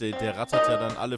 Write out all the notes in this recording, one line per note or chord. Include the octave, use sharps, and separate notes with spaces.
C4
D#4 A#4 D#5